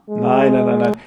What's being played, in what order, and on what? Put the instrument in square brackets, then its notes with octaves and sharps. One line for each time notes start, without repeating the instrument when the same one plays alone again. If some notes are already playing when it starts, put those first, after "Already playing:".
[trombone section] G#3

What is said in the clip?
Nein, nein, nein, nein.